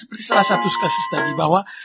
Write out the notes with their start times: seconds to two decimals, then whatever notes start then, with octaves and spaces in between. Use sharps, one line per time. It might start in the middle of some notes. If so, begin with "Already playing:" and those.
0.32 D5 D#5 G5 C6 B6 F#7
0.50 A#3 F4 G#5
0.74 A#5
1.17 E4 A#4 G#6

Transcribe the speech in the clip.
seperti salah satu kasus tadi bahwa